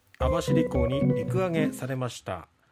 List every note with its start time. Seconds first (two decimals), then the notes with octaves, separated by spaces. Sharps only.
0.21 D2 C5
0.48 C#3 F#3 B3 B4
0.75 D2 C#5
0.92 C#5
1.01 C#3 F#3 B3
1.10 B4
1.28 B2
1.56 G#3 C4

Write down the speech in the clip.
網走港に陸揚げされました。